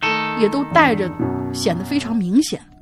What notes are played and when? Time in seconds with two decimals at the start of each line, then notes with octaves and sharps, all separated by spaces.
0.03 D#3 A3 A4 D#7 E7
0.71 E2 G2
1.19 F#2 B2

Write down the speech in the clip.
也都带着显得非常明显。